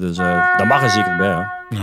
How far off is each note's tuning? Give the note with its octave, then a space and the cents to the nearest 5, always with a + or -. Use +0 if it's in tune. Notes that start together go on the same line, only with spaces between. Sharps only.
F#4 -35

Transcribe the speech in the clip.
Dus eh, dat mag er zeker bij. Hè.